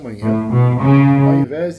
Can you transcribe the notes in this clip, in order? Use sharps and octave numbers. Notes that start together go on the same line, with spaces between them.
A2
B2
C#3